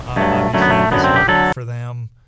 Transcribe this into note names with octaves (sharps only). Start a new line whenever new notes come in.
G2 F#3 A3
F#2 D3 F#3 A3
B3
A3
F#2 D3 F#3 B3
C4
G4
D3 F#3 A4